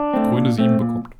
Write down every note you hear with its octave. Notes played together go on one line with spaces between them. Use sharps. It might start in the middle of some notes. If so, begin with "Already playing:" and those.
Already playing: D4
A3 C4
A#2
A3 C4
A#2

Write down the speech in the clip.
grüne 7 bekommt.